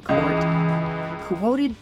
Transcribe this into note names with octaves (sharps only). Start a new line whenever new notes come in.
C#2 E3 D#5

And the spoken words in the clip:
Court quoted